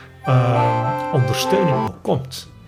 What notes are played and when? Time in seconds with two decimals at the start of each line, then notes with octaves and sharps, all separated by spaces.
0.24 C4 G4 D5 G5
0.54 D4 C5 E5 G5
0.82 D4 C5 G5
1.12 G4 C5 G5
1.41 C4 A4 C5
1.71 A3 E4 G4